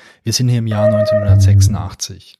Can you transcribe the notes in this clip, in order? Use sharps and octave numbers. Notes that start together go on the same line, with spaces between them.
D#5
G2